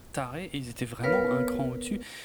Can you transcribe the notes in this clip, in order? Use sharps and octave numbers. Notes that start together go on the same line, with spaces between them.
B3 A#4 B4 C#5 F5 F6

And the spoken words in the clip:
tarés et ils étaient vraiment un cran au-dessus